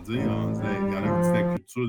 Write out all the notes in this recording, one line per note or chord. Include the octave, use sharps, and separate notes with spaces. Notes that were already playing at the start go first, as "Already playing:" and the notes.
A1
G3
F3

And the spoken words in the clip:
dire. Il y en a qui disent la culture